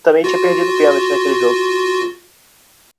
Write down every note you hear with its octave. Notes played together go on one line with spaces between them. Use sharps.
F4 F#4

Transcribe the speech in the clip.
também tinha perdido pênalti naquele jogo.